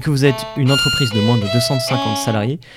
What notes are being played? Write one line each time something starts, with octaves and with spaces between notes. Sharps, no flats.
A3
F6
B4
E5
C#4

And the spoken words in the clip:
que vous êtes une entreprise de moins de 250 salariés,